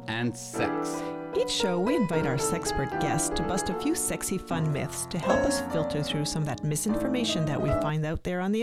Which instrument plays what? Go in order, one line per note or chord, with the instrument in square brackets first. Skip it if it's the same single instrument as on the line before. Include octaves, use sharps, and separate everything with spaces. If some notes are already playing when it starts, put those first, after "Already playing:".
Already playing: [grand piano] B2 F#3 A#3
[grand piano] E3 G3 B3 D4 G4 [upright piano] A4
[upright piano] G#4
A4
B4
[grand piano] D3 F#3 B3 [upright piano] B4
[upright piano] A#4
B4
[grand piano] E2 C3 D#3 G3 [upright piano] A#4
[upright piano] A4
G#4
[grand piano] E3 G3 B3 D4 F4 [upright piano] G4
[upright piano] G#4
A4
G#4
[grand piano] F3 A#3 D4 F#4 [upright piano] A4
[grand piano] F2 C3 F3
[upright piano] C5
[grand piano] F2 D3 F#3 A#3 C#4 [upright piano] C#5
[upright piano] D5
[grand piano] G2 D#3 G#3 C#4
[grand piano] G#2 E3 A3 [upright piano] D5
[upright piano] D#5
D#5
[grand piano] D#3 G#3 B3 D4 [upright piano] E5